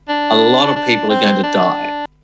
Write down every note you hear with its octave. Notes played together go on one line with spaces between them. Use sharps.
D4
D4
C4
D4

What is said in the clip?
a lot of people are going to die.